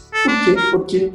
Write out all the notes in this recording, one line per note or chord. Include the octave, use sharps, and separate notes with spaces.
A4
D4
A#4